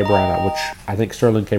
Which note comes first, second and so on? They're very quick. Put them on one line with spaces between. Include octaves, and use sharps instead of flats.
D#5 A#5 G5